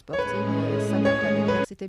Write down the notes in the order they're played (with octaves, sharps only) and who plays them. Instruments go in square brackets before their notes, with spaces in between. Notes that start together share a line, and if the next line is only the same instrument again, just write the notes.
[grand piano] C#5
[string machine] A2 G#3 C#4 G#4 [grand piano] B4
[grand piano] C#5
B4